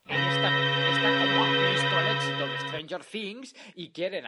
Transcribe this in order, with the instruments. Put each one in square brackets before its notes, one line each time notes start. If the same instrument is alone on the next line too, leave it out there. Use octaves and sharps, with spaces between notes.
[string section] C#3 B4 E6 G6 A#6